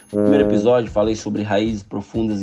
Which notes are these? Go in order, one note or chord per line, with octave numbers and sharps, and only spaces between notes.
G#2